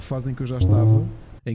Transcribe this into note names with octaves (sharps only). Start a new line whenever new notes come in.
F#2
G#2
A2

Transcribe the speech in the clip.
fase em que eu já estava, em